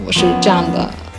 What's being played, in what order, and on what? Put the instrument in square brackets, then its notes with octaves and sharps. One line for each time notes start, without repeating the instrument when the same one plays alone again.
[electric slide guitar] F3 A#3 C#4 [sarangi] B3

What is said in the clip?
我是这样的